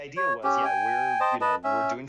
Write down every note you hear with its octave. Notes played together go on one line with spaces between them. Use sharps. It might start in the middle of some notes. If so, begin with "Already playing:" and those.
C#5
C#4 G4
G5 G#5
C5 D#5 G5 A5
B4 D#5 A5
C#4 E5